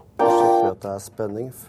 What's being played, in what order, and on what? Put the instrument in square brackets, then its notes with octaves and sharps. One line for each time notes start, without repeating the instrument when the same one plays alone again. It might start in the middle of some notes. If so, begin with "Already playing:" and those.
[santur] A#3 D4 F4 G5
G5